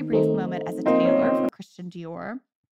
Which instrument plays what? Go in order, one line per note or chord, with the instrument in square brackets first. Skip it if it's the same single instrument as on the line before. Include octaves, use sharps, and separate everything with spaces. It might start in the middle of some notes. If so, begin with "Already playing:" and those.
Already playing: [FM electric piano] D#3 C4 D#4
D#3 A3 C4 D#4
[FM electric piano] F3 A#3 F4 [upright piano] C4 D#4
[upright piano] C#4
C4 D#4